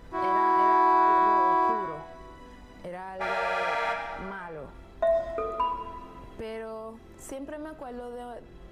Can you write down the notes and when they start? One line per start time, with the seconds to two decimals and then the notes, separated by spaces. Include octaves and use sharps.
0.12 E4 F#4
3.20 A#4 D5 E5 F5 G5 G#5
5.02 E5
5.38 A4
5.60 B5